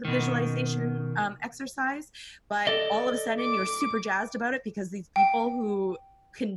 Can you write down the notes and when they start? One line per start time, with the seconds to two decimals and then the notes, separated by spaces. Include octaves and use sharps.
0.05 B2 D#3
2.67 A4 D5 D#5
3.40 D6
5.16 G5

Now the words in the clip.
the visualization um, exercise but all of a sudden you're super jazzed about it because these people who can